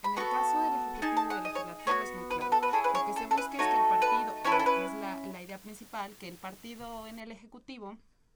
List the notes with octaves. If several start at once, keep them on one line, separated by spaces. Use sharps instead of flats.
B5
B3 F#4 A4 C#6
D#4 G#4 A5
A5
F#5
D#5
C#5
B3 D#4 F#4 C#5
B4
B4
A4
B4
C#4 E4 G#4 A4
B4
C#5
A4
A4
B4
A3 D#4 F#4 A4 C#5
B4
C#4 E4 A4 C#5
B4
A4
B4